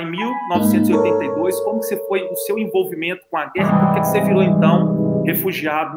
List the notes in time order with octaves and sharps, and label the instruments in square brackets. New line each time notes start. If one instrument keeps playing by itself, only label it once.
[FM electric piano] G#5 B5
G#2 A#3 D#4
A4 A#4 C#5
[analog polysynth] G#2 C3 E3 G3 G#3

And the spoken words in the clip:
em 1982, como que você foi o seu envolvimento com a guerra e por que, que você virou então refugiado